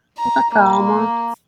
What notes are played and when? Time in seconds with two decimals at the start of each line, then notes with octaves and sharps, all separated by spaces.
0.17 A#5
0.51 A#3